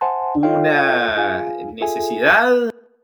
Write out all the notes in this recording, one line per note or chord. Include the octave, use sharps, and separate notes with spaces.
C5 E5 F#5 G#5 A5 C6
F4 A4 C#5 D#5 F5 G5
F4 G#4 F5 G#5
F4 G#4 A4 E5 G#5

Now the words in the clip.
una necesidad,